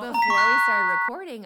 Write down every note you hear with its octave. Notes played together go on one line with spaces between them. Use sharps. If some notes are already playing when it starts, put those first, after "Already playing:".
A#5
B6
C#6
F#6